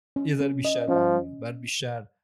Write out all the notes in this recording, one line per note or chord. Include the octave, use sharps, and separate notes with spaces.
C#4
C#4
D#5
F3 C#4